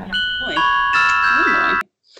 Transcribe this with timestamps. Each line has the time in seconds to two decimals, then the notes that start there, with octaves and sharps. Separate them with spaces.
0.13 F#6 F#7 G7
0.56 B5 C#6 G#6 F7
0.93 E6 F6 A6 E7
1.22 E6 F6 G6 G#6
1.43 D#6 B6